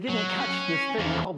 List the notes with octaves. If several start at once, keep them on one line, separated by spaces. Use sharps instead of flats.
F#3
C#4
E2 F3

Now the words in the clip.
didn't catch this thing called